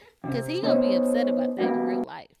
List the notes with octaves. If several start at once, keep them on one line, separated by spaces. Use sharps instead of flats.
C3
B3 D#4 C5 C#5 D#5
G3 A#3 B3 F#4